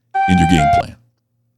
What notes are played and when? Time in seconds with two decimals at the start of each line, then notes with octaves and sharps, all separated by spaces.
0.15 G5
0.58 F5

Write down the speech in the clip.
in your game plan.